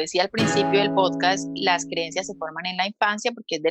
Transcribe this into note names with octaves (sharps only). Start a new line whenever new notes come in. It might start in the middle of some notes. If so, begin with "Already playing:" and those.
E3 C#4 G#4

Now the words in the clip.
decía al principio del podcast, las creencias se forman en la infancia porque es de